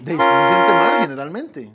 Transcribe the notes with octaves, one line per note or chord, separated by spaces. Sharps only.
C#4 F4 A#4 C6